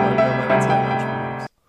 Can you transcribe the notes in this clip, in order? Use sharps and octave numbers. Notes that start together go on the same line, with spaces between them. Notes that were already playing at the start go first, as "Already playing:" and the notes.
Already playing: D2 C3 G3 G5
E5
D2 C3 G3 E5
G5
G5